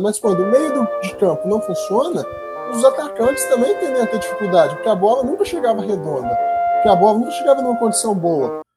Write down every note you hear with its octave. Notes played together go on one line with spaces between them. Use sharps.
A#2 D5
C2
C2
F3
A#2
C2
G2 D#5
G2
G2
D3
G2
F3
F2 D5
F2
D#3
D#3
G3
G3
G2 C5
F3
G2
F3
G2
F3
A2
F3
A2
F3
F3
A2
G2
G2
G2
G2
G2
G2
G3 F5
D2
G3
D2
D2
D2
F3 F5
F2
C3
C3
F2
C3
F2
D#3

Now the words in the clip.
mas quando o meio do, de campo não funciona, os atacantes também tendem a ter dificuldade, porque a bola nunca chegava redonda, porque a bola nunca chegava numa condição boa.